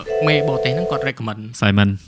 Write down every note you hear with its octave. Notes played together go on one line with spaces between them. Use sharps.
A4 B4 C5 E5 F#5